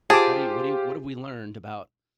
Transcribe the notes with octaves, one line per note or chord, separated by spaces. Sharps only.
F4 G4 G#4 C5 A5 D6